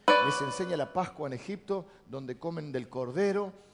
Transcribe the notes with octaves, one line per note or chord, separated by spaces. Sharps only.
B4 C#5 D5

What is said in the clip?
les enseña la Pascua en Egipto, donde comen del cordero